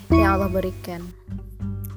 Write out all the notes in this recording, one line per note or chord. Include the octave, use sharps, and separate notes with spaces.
E2 E4 C#6 D#7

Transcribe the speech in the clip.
yang Allah berikan.